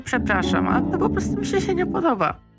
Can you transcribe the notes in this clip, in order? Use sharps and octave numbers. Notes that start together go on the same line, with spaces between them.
E1 D2 C#3
G2 F#3 C#4 F#4
G1 G2 E3
E1 D2 D3
E2 C#3 G3
C#2 C#3 E3
C#3 G3 E4